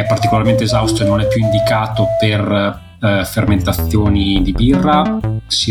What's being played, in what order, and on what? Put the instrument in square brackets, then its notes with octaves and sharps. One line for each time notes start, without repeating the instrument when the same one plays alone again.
[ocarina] E5
F5
C5
D#5
E4
D5
C5
E5
E5
[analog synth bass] F2
E2
E2
F1
F1
F#3
F#3
A3
A2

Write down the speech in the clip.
è particolarmente esausto e non è più indicato per eh, fermentazioni di birra, si